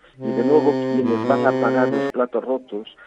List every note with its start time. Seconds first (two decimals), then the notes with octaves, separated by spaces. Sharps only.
0.16 C3
1.02 A2
1.25 B2
1.46 C3
1.90 C#3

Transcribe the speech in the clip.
Y de nuevo quienes van a pagar los platos rotos